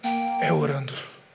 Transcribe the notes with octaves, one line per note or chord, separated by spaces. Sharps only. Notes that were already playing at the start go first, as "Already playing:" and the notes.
A#3 G5